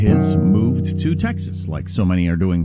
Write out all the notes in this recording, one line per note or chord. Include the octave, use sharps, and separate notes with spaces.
F#2 D#3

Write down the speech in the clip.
his moved to Texas, like so many are doing